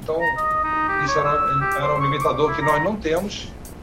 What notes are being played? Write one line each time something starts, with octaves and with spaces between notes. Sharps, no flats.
A#5
D#5
D#4
G4
C#5
E6
G4
C5
C#6
D6
E4
A#5